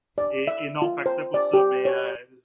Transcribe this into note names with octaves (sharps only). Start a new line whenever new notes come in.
D5
E5
F4
C5
D5
G4
C#5